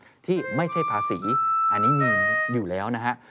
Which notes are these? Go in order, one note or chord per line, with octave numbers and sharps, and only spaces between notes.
C5
D6
E6
D#5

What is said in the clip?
ที่ไม่ใช่ภาษีอันนี้มีอยู่แล้วนะฮะ